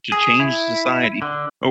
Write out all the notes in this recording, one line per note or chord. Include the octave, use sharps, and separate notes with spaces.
G#4
E4
D3